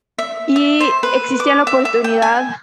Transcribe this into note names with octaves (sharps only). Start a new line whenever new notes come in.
E5
E5
C5
B4
D6
E5
E5
G5
G#5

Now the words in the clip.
y existía la oportunidad